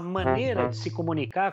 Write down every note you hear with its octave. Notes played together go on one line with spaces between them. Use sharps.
E2
F#2 C3
A2
G2
B2
A2